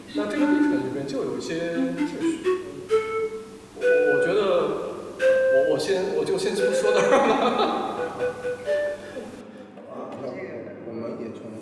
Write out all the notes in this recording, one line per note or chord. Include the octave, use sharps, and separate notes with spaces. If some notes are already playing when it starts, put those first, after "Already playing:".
D4
D4
C4
D4
E4
F#4
A4
B4
C5
B4
C5
B4
B4
B4
B4
D5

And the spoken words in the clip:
那这个历程里面就有一些秩序。我我觉得，呃，我我先我就先说到这儿了。我们也从